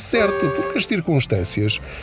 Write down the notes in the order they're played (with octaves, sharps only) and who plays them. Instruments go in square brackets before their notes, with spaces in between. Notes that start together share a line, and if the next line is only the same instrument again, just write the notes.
[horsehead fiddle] G4 C#5